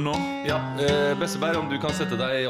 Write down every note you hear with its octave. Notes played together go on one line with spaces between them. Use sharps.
C#4
C3
G3
G#2
F#3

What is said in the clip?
nå? Ja, eh, Besseberg, om du kan sette deg